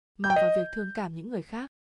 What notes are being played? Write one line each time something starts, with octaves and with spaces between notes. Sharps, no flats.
G6
G5
D#5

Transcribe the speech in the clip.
mà vào việc thương cảm những người khác.